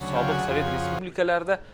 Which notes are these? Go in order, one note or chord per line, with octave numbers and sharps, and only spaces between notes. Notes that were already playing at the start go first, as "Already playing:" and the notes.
Already playing: D2 C#3 F#3
F4 G4
F#4 G#4
F2 C#3 F3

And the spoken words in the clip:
sobiq sovet respublikalarida